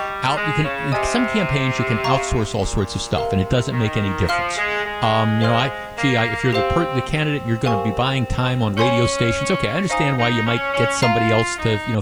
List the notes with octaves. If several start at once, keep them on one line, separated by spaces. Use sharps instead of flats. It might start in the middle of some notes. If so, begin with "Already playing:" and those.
Already playing: G3 D#5 G5 C#6
G#3
C#3
C3 D#5 G#5 D#6
F5 A#5 C#6
A#2
C3 A#4 F5 A#5
D#3
F3 F5 C6 F6
G#3
G#3
C5 F5 C6 F6
A#3
C4 G4 C5 F5
C4
G4 A#4 F5 G#5 C#6
C#4 C#5 G#5 C6 G6
D#4 C5 F5 G#5 D#6
D#4
C#4
C#4
F4 F5 A#5 F6
D#4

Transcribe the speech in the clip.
out. You can in some campaigns you can outsource all sorts of stuff, and it doesn't make any difference. Um, you know, I gee, I, if you're the per, the candidate, you're going to be buying time on radio stations. Okay, I understand why you might get somebody else to you know